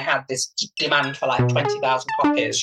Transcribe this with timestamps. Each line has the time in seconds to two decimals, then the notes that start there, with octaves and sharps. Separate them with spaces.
0.77 E7
1.03 G#6
1.39 B2
1.65 G#4
2.09 A5
2.24 D4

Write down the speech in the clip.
had this demand for like 20,000 copies,